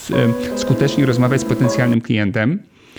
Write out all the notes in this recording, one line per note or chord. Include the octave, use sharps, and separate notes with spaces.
B3 C#5
B3
G#3 C5
A2
F3
B3
A2
A2
G#3 C#5